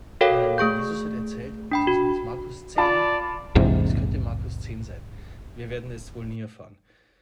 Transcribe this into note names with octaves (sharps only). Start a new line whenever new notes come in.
F#4 A4 A#4 C#5 F5 G5
A3 G#4 C#6 G6
D4 G5 B5
F#4
F4 D5 A5 B5
A#1 E2 G#2 C3